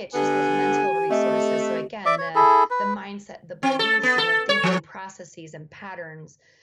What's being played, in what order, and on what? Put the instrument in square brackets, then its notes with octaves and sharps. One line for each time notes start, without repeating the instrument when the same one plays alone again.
[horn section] D3 B3 [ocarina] G4 [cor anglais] G#5
[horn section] A3 [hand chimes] C4 D#5 E5
[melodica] D5 E5 D6
C#5
E4 G#4 A4
B4
[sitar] C4
A4
B3
A4
C#5
F3